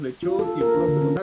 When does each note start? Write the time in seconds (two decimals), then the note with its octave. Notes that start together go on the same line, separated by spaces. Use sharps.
0.23 F4
0.39 A4
0.61 A#4
0.75 D4
0.88 D3
1.02 C#4